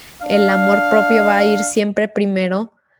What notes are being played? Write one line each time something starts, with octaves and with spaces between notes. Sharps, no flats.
D4 F5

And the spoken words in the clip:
el amor propio va a ir siempre primero